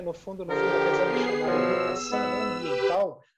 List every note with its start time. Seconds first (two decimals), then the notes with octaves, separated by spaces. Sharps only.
0.49 D3 F3 G4 A#4
1.04 B3 G#4 C7
1.45 B2 F3 F#3 E6
2.11 G#2 B3
2.57 G4 B4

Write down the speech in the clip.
No fundo, no fundo, apesar de chamar educação ambiental,